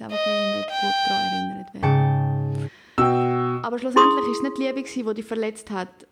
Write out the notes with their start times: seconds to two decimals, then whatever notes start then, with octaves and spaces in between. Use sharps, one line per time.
0.11 D#5
0.70 G5
1.82 G#2 C#3 G5 A5 C#7
2.98 B2 G5 E6
3.96 E4 G#4 C6 C#6 D#6